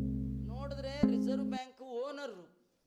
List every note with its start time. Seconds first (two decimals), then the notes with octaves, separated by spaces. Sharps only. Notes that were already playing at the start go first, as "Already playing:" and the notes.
Already playing: C2 A#2 G#3 C4
1.03 G#3 C4